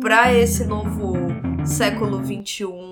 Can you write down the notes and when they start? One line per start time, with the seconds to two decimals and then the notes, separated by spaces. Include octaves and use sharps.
0.25 E2 G3
0.39 E2
0.54 C3
0.69 E2 A3
0.84 E2
0.99 E2
1.14 C3 E3
1.28 C3 A3
1.44 E2 C4
1.59 D3 D4
1.70 D2 D4
1.81 C4
1.88 D2 A3
2.03 C3
2.18 C3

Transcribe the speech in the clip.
pra esse novo século XXI,